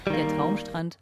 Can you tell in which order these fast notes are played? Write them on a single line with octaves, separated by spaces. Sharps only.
G3 D#3 A#3